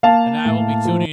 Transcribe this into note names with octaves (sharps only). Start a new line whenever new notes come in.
A#3 F5 A5
A2
F3